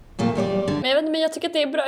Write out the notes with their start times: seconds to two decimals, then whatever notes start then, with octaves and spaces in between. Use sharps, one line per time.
0.19 F2 A#2 A3
0.35 E2 G3 C#5 D5
0.68 D3